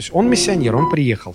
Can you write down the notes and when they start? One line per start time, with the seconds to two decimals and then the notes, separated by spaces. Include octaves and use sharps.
0.22 F#1 F#2 F3 A#3 C#4
0.78 B5